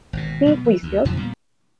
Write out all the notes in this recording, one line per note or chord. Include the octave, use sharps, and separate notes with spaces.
G#1 B2
B2 G3 B3
E3
D2
F2 D3 F3 F#3
A#2 G3 B3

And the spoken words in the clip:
Sin juicios,